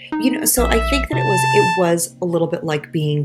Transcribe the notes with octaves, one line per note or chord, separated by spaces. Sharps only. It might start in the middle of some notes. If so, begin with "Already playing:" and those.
D#4
A#1 E5
C3 A5